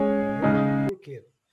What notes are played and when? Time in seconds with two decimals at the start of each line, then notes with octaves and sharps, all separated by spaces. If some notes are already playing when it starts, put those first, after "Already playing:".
Already playing: G#3 C#4 G#4 C#5
0.42 C#3 G#3 D#4